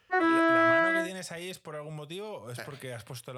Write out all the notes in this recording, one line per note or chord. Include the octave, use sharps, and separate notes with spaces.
F#4
E4